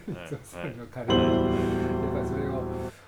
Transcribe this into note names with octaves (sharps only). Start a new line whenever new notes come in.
D1 E2 G3 E4 C5 F#7